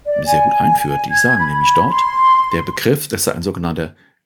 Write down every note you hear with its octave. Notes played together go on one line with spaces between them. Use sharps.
D5
G#5
G#5
G#6
B5
C6